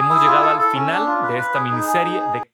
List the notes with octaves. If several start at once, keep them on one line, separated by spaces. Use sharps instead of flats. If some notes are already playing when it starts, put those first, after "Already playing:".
Already playing: G#4
E4
F4
A4
A4
C#4
D4
F4
B4
B4
G#4
D#4
G#4
D#4
G#4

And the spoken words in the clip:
hemos llegado al final de esta miniserie de